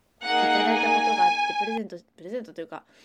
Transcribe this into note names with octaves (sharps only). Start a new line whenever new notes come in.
A#3 D#4 G#4 F#5
G#5